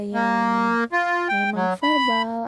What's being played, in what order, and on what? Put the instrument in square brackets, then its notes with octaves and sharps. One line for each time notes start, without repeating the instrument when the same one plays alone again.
[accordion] A#3
F4
G5
F#3
B5